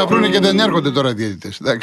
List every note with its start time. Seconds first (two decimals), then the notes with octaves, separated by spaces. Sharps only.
0.10 C#2 F#3 D#6 E7